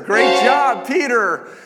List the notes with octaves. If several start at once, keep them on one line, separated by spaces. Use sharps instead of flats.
C#4 F#4 C5 F5 A5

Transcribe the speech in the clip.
Great job, Peter.